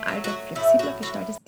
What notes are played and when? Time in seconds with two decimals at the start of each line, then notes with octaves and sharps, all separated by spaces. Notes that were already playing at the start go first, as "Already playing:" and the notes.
Already playing: A3
0.08 F#3
0.24 F#4
0.55 A2 E4
0.79 F#4
1.02 A2 F#4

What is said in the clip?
Alltag flexibler gestaltest,